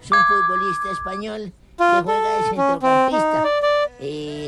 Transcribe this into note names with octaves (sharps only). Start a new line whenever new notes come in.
D6 G#6
F4
A4
C#4
C4
D#4
D5
D5